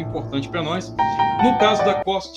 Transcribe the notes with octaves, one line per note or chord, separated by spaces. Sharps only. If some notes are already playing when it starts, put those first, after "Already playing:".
Already playing: A#1 A2
G5 A#5
G5 A#5
F#5 A5
D#5 G5
D5 F#5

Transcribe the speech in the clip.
importante para nós. No caso da Cost